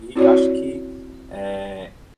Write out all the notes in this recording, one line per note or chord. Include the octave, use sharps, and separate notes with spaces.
C4 E4 F#4 C#5 D5